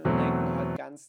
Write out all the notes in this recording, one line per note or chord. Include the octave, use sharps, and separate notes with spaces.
E2 B2 F#3 A3 C4